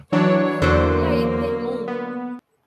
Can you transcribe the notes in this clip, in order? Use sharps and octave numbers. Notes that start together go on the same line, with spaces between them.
E3 F#3 D4 C#5
E2 D3 F#3 A#3 C5 D6
B3